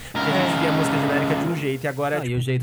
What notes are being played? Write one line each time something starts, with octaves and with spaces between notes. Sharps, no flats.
C#2 A#4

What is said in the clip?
Porque a É. gente via a música genérica de um jeito e agora Ah, tipo, e o jeito